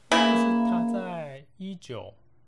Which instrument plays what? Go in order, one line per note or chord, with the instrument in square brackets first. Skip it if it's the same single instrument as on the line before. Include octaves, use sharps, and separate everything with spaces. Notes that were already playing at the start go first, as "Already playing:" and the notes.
[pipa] C#3 E3 E4 [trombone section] A#3